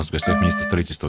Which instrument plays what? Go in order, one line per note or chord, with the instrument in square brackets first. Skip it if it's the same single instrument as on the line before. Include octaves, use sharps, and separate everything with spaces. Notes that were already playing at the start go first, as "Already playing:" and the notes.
[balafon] G#3 F5 [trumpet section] D5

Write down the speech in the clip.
нас в гостях министр строительства